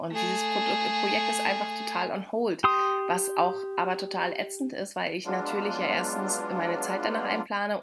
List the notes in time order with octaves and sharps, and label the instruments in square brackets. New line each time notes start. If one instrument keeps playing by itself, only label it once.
[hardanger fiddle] A3 G#4
[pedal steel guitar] G4 C6 D#6
[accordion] F#3 G#3 B3 D4 F4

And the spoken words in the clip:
Und dieses Produkt, Projekt ist einfach total on hold, was auch aber total ätzend ist, weil ich natürlich ja erstens meine Zeit danach einplane